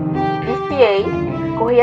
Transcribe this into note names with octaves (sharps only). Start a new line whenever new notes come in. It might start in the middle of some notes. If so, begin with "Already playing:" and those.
Already playing: F2 C3 D#3
G4
G4
F#2 D3 F4
E4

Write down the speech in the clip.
viciei, corri